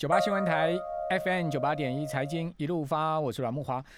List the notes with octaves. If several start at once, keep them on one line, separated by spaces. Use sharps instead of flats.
C#5 D#5 F5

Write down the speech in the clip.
九八新闻台 FM 九八点一财经一路发，我是阮木华。